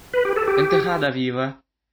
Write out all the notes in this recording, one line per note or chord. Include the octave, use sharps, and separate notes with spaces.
B4
G4
A4
G4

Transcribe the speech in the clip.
Enterrada viva